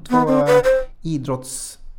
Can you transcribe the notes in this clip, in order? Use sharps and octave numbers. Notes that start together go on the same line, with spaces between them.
B3
C4
B4
C5